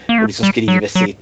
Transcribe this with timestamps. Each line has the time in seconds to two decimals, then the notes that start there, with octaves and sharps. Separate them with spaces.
0.09 A#3
0.18 A3
0.43 G3
0.68 F#3
0.95 F#3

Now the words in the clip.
och liksom skriver sitt.